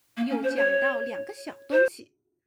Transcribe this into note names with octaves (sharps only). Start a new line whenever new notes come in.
A#3
C#4
C5
C#5
C5